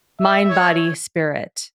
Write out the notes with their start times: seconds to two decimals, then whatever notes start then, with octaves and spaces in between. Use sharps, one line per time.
0.21 E5
0.50 C#5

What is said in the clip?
mind, body, spirit.